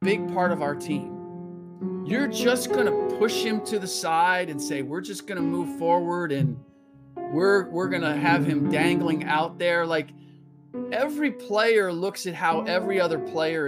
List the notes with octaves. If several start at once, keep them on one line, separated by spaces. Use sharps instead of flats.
F3
F3
F3
F#3
A3
B3
G#4
F#4
F#4
D4
C#4
F4
B3
C#3
D3
C#3
D3
F3
B3
A3
F4
F#4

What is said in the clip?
big part of our team. You're just going to push him to the side and say, we're just going to move forward and we're we're going to have him dangling out there like every player looks at how every other player